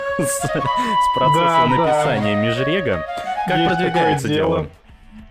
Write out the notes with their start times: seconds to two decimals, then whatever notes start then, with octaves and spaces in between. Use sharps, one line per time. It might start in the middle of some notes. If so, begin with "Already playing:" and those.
Already playing: C#5
0.40 F5
0.48 D#5
0.60 C#6
0.65 B5
1.52 B5
1.70 A#5
1.86 F#5
1.98 F#5
2.04 F5
2.16 C#5
2.21 D#5
2.56 C#5
2.91 D#5
3.07 F5
3.26 F#5
3.36 G#5
3.49 F#5
3.95 G#5